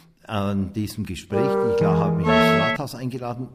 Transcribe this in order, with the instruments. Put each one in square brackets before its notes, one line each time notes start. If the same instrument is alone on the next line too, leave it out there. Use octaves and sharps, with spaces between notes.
[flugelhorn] G3 [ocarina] A#4
[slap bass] E3 [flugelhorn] G#3
[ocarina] A#3 [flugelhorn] A4 [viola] C#5 E5